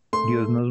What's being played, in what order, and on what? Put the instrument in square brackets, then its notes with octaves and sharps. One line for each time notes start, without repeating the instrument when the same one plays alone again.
[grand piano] A3 C6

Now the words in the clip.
Dios nos